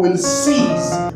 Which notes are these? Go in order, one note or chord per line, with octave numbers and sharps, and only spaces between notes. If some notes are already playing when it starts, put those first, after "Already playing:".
C#4 C#5
D5
F3
D#5
F3 F5